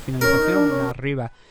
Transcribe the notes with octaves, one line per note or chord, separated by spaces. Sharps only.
C#4 A#4
D#4
D4
C#4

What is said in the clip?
finalización, una arriba